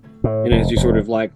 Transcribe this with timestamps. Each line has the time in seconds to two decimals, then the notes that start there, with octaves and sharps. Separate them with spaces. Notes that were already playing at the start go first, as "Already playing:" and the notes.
0.24 A2
0.51 F1
0.76 F1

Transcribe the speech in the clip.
And as you sort of like